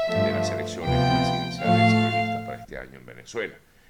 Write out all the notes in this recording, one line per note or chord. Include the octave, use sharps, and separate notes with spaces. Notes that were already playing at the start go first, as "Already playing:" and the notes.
Already playing: E5
G2 F3 A3
D2 C3 F3 B3 G5
A2 F3 A3 F5